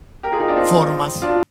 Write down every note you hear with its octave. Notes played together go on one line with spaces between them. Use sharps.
G4 A#4
F4 G#4
D#4 G4
D4 F4
C4 D#4
D4 F4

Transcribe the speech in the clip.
formas